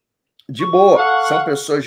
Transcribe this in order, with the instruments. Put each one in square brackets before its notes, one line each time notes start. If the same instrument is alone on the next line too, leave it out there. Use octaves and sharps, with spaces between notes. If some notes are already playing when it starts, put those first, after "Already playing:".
[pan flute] C#6
[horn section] A4 F5 F#5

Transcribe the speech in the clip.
de boa. São pessoas